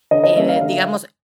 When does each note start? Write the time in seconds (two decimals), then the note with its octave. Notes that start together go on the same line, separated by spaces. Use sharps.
0.11 D3 D#5
0.24 D#5
0.36 G3 A#3 C#4 E5
0.48 F5
0.61 D3 F5